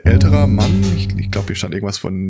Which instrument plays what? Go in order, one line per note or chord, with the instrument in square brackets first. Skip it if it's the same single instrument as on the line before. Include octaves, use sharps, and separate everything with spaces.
[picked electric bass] F1 G2 A#2 C#4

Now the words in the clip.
älterer Mann, ich, ich glaube, hier stand irgendwas von